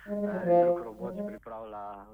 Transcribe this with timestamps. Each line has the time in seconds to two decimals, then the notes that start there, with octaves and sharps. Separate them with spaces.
0.08 G#3
0.20 G#3
0.32 F#3
0.43 F3
1.00 F#3
1.16 G#3